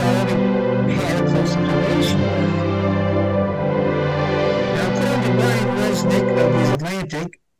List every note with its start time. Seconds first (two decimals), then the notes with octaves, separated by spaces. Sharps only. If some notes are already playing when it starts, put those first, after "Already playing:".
Already playing: B2 G3 B4
0.12 C5
0.74 F2 D3 F3 D5
1.35 C5
1.66 D5
1.97 G2 E3 G3 C5
2.58 D5
2.89 C5
3.19 F2 D3 G3 B4
3.50 C5
3.81 D5
4.42 B2 G3 B4
5.03 C5
5.64 B2 G3 C5
5.95 B4
6.26 D5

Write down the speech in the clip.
already had a close affiliation with. Now, according to Brian Resnick of The Atlantic,